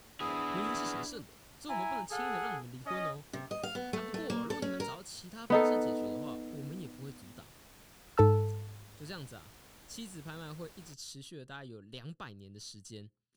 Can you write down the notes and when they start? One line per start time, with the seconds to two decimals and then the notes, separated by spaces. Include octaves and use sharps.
0.21 B3 D4 E4 G#4 D#6
1.67 E4 G#5 A#5
2.10 G#4 A4 F#5
2.86 C#4 D#5
3.33 C3
3.51 D#5
3.63 F5
3.75 B3
3.93 A3
4.14 A3
4.30 A#3
4.50 A4
4.62 C#4
4.80 A#4
5.50 B3 D#4 A4
8.18 G#2 A4 A5 E6